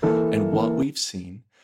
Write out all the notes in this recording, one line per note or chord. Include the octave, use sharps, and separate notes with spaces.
E3 A#3 A4
E3 A#3